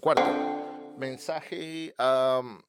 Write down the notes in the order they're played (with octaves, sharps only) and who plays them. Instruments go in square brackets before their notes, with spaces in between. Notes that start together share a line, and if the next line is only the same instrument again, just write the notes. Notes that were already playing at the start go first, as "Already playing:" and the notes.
[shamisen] D3 F3 C4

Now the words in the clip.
Cuarto. Mensaje,